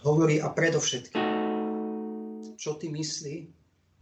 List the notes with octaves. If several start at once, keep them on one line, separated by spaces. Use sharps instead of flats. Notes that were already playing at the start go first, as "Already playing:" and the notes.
A3 D#4 F#4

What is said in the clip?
Hovorí a predovšetkým. Čo ty myslí?